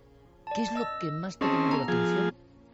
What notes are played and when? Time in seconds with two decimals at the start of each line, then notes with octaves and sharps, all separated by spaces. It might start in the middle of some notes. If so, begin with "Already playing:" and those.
0.47 D5 A5
0.75 D#5 E6
1.41 C4 C#4 G#4 D#5 A5
1.67 B3 A#5
1.88 F3 G#4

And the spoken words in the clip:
¿Qué es lo que más te ha llamado la atención